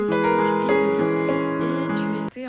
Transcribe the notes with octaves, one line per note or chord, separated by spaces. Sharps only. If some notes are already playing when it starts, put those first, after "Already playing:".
Already playing: G#3 G#4
E3 B4
A#4
G#3
C#4 G#4
E3
C#4
E3
G#3